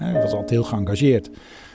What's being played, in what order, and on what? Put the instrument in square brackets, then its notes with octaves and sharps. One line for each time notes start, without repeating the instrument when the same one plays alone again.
[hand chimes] A#3 D4 G#4 [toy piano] C#5 D#5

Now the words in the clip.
Hè? Ik was altijd heel geëngageerd.